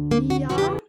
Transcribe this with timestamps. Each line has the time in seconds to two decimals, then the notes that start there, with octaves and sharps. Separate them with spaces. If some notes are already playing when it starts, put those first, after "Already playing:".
Already playing: D2 D3
0.11 A#3
0.30 F#4
0.49 E2 C#3 E3 F#4
0.58 G4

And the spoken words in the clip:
Ja,